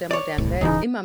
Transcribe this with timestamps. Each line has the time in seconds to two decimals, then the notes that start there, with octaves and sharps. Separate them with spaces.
0.11 C#5 D5
0.38 D#1 C2 A2
0.61 D1 D2 C#3 E3 D#4